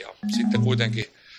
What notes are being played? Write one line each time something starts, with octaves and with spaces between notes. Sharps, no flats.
G#3
A#3
G#3
A#2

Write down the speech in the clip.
Ja sitten kuitenkin